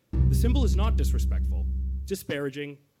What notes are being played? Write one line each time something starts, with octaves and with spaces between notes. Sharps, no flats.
C2 F#2